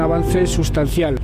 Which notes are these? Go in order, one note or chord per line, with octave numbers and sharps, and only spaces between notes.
C2 G4
A#2 F3
A#1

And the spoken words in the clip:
avance sustancial